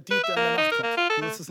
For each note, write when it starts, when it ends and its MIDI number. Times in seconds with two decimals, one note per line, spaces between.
0.11 0.22 71
0.24 0.34 76
0.36 0.53 58
0.58 0.68 63
0.71 0.80 70
0.83 0.93 58
0.97 1.05 65
1.10 1.19 69
1.22 1.33 57